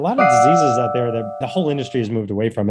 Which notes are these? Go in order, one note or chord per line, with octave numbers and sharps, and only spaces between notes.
D5 F5 F#5 D#6 E6 C7